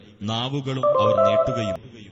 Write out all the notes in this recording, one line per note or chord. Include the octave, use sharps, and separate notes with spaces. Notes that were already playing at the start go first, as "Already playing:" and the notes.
D5
C5
D5
E5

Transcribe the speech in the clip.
നാവുകളും അവർ നീട്ടുകയും